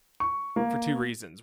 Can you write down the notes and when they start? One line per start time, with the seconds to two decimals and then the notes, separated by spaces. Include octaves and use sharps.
0.20 C#6
0.56 A#3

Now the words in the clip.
for two reasons.